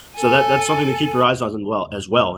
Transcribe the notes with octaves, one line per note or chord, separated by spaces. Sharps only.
A4 G#5